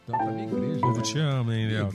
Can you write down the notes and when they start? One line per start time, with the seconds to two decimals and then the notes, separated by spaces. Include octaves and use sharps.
0.13 A5
0.19 A2 G5
0.51 G3 B3
0.83 A2 B5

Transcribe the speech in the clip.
tanto, a minha igreja. O povo né? te ama, hein, Léo?